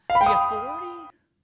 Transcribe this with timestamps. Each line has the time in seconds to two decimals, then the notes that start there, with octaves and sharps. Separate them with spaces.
0.10 F5
0.15 B5
0.21 G5
0.26 D#6